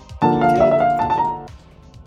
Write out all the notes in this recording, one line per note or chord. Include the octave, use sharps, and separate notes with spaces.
D3 F3 A#3 A5
F5
E5
E5
F5
A5
A5
A#5